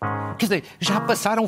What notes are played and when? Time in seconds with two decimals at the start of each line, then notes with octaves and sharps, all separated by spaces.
0.02 G#2 D#3 G#3 C#4 G#4
0.86 C#3 E3 A#3 C#4